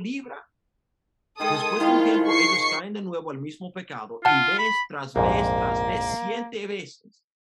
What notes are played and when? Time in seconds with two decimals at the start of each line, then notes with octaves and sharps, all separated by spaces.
1.40 D#3 G#3 G#4 A4 D#6
1.80 D#3 F3 G#3 E4 F4
2.29 C#6 C7 C#7
4.25 F4 F#5 A5
4.59 B5
5.16 A#1 F2 G#2 A#3